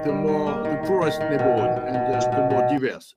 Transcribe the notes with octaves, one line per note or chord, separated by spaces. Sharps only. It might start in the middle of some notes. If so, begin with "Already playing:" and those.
Already playing: D#3
G3
D#3
A#3
D#3
D#3
D#3
D#3
B2
B2
B2
B2
B2
B2
B2